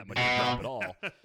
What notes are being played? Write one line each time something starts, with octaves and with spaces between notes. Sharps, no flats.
B2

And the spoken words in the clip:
that much of a drop at all.